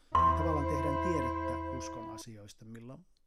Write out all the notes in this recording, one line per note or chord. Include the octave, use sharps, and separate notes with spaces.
E2 E4 C5 C6